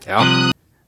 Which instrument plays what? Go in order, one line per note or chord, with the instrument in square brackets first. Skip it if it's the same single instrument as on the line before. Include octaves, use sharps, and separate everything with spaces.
[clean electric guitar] C2 C3 F3 [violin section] D#6 F#6